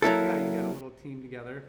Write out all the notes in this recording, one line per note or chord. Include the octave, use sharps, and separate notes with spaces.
F#3 A#3 E4 A4